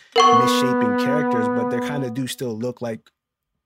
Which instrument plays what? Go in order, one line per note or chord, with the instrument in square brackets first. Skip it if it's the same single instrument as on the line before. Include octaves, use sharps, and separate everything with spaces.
[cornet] B3 [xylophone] A#4 F#5 C#6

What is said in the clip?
misshapen characters, but they kind of do still look like